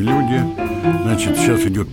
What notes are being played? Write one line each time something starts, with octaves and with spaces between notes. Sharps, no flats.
A2 G4
E3
A2 F4
E3 F4
A2 E4
D4
E3 F4
E4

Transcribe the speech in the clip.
люди. Значит, сейчас идет